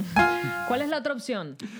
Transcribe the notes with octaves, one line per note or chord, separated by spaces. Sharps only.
F4 G#5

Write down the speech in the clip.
quedan- ¿Cuál es la otra opción?